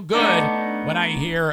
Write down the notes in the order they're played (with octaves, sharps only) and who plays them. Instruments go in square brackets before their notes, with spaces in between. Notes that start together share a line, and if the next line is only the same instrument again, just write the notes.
[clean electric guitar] A3 B3 D4 D#4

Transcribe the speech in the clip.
good when I hear